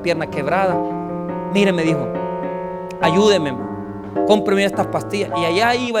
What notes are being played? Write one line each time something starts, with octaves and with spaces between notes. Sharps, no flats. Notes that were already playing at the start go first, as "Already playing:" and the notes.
Already playing: G2 G3 G4 C5 D#5
F#3
F3
F#3
F3 D#4 G#4 C5 F5 A5
F3
F3
F#3
F3
F3 A4 C#5 E5
F#3
F#3
G2 G3 C#5 F5 A5 C#6
G#2 G#3
D#4 G4 B4 D5 F5
A2 A3
C#5 F5 A5 C#6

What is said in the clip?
pierna quebrada. Mire, me dijo, ayúdeme, cómpreme estas pastillas. Y allá iba